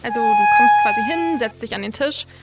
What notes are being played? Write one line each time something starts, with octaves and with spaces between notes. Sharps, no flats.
G#5